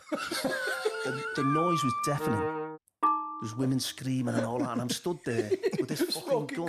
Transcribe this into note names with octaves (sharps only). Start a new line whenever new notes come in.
C5
A4
D6
D#3
D#4 A#5 D6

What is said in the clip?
the, the noise was deafening. There's women screaming and all that, and I'm stood there with this fucking gun.